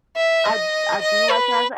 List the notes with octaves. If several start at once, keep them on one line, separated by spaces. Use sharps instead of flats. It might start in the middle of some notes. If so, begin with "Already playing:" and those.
E5
D#5
D#5
B4